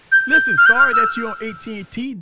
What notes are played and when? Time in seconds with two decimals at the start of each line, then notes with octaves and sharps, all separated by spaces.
0.12 G6
0.32 G6
0.58 F6
0.66 G6
0.79 F6
0.93 E6